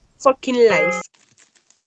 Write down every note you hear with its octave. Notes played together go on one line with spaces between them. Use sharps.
F#3 G#4 C5